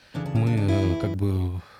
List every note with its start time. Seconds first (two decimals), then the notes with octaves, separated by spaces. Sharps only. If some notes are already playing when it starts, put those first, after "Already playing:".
0.14 D2 C#3 E3 D4
0.26 D4
0.35 C#4
0.47 D4
0.57 D4
0.68 E4
0.78 E2 E3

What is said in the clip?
мы э, как бы